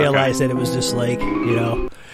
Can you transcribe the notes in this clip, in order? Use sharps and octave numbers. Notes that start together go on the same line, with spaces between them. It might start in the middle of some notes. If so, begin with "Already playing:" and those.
Already playing: C3
C4
E3
G#3
C3 D4
D#4
E4
F4
C4 F#4
F#4